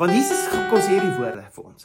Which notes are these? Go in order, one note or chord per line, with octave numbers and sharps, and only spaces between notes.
G4
F#4
F#4
G4
F#4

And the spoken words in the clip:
Want Jesus kom sê hierdie woorde vir ons.